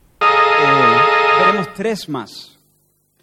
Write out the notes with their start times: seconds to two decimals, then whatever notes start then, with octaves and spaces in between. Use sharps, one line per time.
0.21 G#4 A4 D#5 F5 A#5 D#6